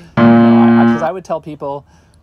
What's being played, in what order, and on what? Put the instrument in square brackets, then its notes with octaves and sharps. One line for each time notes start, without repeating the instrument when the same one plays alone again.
[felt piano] A#2